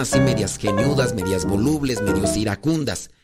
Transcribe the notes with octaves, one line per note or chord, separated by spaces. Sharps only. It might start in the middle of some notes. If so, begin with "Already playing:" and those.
C2 C3 E3 C#5
C5
C2 C3 E3 C#5
B4
A#4
D#2 D#3 F#3
B4
D#2 D#3 F#3 A#4
E5